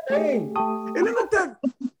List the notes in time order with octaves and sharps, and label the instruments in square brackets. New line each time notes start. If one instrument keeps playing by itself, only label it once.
[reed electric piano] A3 G4 G#4
[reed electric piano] A3 G4 D#6 [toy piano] G5 A5 C#6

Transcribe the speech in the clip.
bem. Ele não teve.